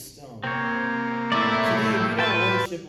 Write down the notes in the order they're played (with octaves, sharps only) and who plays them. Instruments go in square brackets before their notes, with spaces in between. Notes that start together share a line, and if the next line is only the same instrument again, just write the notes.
[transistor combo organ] C3 A#3 [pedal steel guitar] C4 C#5
[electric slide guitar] A3 E4 [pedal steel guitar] D5 E5
[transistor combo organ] F3 G4
[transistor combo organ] A2 F4 [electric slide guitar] B4 [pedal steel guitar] G5 A5 C6